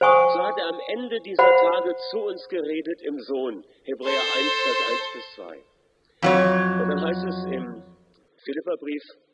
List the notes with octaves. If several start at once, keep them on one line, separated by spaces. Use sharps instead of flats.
C5 F#5 G#5 C#6 D#6
C5 F#5 B5
A4 C5
F2 F#3 C#5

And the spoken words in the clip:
so hat er am Ende dieser Tage zu uns geredet im Sohn. Hebräer 1, Vers 1 bis 2. Und dann heißt es im Philipperbrief,